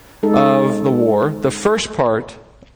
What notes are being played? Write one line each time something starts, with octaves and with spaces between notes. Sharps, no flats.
G#3 D#4 A4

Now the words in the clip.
of the war, the first part